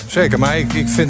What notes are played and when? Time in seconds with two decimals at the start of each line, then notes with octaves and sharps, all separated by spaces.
0.13 A#1 A#2 G#3
0.50 A#3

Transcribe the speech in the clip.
zeker. Maar ik, ik vind